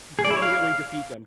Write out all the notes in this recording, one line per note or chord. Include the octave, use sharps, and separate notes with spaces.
G#4
D5
E4
C#5
F5